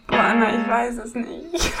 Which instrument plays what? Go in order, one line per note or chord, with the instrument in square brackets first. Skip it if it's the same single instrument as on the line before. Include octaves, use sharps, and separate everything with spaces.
[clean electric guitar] G#3 A#3 G#4 A4 C#5